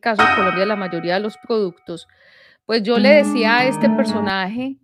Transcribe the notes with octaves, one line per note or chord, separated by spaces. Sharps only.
F#5 D#6 E6 G6 A#6 D#7
G#3
D4
D#3
A3
G#2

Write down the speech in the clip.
caso de Colombia, la mayoría de los productos, pues yo le decía a este personaje